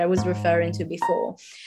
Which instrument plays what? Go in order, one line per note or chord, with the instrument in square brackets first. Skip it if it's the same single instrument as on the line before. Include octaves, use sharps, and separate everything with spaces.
[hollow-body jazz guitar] G#2
A#5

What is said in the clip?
i was referring to before